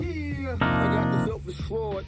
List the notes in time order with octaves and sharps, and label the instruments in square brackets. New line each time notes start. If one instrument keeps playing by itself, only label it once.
[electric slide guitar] C3 F3 A#3 D4 D#4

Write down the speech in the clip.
yeah. I got the selfish Lord.